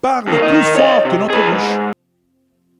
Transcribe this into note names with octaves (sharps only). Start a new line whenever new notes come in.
F2 A#3
D#3 D#4
C#5 D#5
C3
G#4 B4
G#2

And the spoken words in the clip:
parlent plus fort que notre bouche.